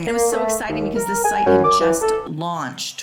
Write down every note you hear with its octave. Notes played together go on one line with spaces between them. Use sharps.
A#3
A3
D#2
A#4
G#5
F#2
D6
E3
A4